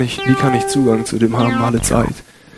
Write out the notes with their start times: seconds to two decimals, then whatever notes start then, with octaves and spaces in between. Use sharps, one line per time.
0.18 G4
1.39 C4
1.77 F#1